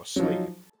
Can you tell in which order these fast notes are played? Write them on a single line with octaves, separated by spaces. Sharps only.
F#3 F3 D#4